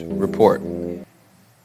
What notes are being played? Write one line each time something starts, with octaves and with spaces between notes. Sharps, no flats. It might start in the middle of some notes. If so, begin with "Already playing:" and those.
Already playing: E2
G3
F2